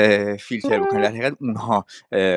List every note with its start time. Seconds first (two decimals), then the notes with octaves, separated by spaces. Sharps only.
0.64 C#4
0.71 A4
0.77 G4